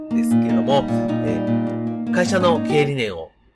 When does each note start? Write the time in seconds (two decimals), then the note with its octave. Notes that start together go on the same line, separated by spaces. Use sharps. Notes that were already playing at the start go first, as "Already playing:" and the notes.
Already playing: D#4
0.11 A#3
0.31 A#2
0.49 A#3 D#4
0.69 G3
0.88 A#2
1.08 A#2 D#4
1.27 G3
1.47 A#2
1.67 A#3
1.87 A#3
2.07 A#3
2.25 G#2 C4
2.40 C#4
2.46 A#3
2.55 D#4
2.70 G4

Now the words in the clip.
ですけども、えー、会社の経営理念を